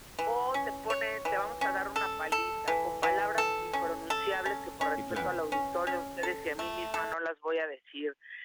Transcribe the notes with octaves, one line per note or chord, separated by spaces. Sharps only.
E3
C#4
C#5
E3
C#4
A4
A4
E3
E3
A4
C#4
A4
C#4
C#4
E3
C#4
C#4
A4
A3
A4